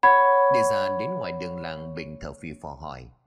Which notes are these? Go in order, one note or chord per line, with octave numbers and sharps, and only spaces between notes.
C#5 F#5 B5 G#6